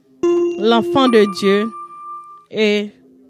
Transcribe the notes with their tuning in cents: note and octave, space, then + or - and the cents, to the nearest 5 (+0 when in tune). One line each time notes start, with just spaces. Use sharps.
F4 -15
D6 +15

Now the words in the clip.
l'enfant de Dieu et